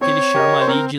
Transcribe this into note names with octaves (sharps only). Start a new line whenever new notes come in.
C4 C#5
G4 A#4 D#5
C5
C4 A#4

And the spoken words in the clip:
que ele chama ali de